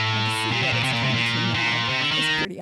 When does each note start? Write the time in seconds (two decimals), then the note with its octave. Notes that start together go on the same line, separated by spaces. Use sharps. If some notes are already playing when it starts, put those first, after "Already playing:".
Already playing: A2
0.52 A#2
0.62 C3
0.73 A#2
0.83 C3
0.93 A#2
1.04 C3
1.14 A#2
1.55 A#2
1.89 C3
2.01 D3
2.12 D#3